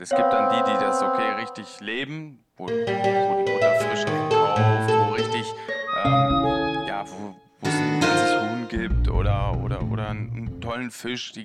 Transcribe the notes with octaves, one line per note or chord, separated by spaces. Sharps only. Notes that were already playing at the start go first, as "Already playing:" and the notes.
B3 C4 C#5 F5
A#3
G3
G3
B4
E5
G#3
D#3
A4
A2
A4
A4
C#5 A#6
D#6
C3 C#4 F5
D#3 C#4 E4
A4 G#5
D#3 B3 D4 F#4 A4
D#4 F4 A#4 C5 D5 D#5
F#3
A#1
G1
B1
F2
C#3
A2
A#2
F2